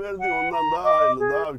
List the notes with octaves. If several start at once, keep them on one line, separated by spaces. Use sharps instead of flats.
F#5
A#5
D#5 D6
G#4